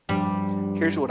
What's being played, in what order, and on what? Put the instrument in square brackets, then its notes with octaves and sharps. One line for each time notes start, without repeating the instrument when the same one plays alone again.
[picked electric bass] G2 F3 D4 [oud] G3